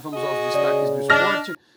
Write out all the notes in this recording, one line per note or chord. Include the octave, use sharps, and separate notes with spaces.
F#4 G#4 D#5
C#3 D5
D4 D#5 F6 A#6